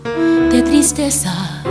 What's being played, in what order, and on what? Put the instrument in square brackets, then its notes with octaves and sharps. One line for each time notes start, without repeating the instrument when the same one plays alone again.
[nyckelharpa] E4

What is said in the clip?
de tristeza.